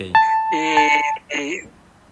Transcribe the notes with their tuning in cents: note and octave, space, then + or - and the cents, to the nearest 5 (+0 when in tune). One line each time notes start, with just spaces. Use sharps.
A5 +5
A5 -10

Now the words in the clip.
Y,